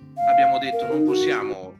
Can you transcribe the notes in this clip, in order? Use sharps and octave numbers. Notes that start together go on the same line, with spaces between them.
F5
A#4
D#4
F#4